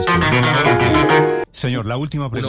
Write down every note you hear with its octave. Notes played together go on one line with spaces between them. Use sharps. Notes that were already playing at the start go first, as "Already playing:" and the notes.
Already playing: F#4 A#4
F3
D#3
B2
D#3
D3
B2 F4 G#4
B2
D#4
D3
G#4
D#3 F#4 A#4